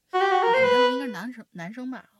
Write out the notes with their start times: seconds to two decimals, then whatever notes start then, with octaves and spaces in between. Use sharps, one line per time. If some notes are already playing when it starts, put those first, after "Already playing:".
0.14 F#4
0.21 G4
0.31 F#4
0.43 A#4
0.54 C5
0.64 B4